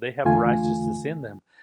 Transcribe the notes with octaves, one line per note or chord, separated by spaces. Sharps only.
E2 D3 A3 F4 G#5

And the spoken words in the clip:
They have righteousness in them.